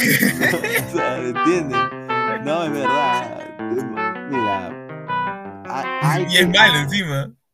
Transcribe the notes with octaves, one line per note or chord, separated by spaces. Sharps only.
E2
B2
C2
C2
C4 A4
E3
B3 G4
D#2
C3 G4
C3
B2 A4
A3
G3
A2
B3 B4
F#3
D#4
D#4
A2
A2
F#3 A4
B3
G2 B4
B3
C3
D#3
B1 B4
G3
G2
F#3
C4 F#4
F#4
D#4
G2
G1 B3
G1